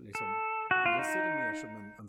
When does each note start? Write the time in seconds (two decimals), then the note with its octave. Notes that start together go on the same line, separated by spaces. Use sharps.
0.15 A4
0.71 F#4
0.86 F4
0.99 D#4